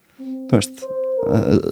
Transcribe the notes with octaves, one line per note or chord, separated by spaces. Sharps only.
C4
C5
A#4